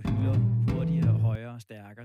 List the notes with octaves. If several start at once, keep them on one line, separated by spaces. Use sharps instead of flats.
G#1 D3
A#2 G3
D3 E3
A2